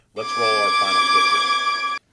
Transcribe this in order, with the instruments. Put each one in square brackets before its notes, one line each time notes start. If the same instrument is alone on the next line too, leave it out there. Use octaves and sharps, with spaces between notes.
[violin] D6 G#6